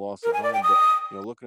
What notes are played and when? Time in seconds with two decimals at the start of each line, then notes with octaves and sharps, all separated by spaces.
0.23 A#4
0.33 G#5
0.43 D5
0.53 G5
0.63 D#6